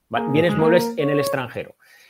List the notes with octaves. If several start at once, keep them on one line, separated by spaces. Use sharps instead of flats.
A#3 G#4
G#3
A#3 A#4
C#5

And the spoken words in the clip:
Bienes muebles en el extranjero.